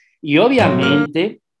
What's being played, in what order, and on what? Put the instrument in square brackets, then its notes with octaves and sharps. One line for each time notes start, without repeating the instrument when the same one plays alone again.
[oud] A2 F#3 C5
[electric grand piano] A#3 F6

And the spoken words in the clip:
y obviamente